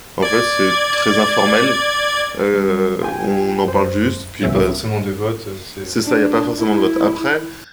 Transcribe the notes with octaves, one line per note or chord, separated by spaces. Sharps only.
D5 G#6
G3
F4 G5 G#5
F#2 C5
C#2 G3 B3 C#4 E5
D4
E4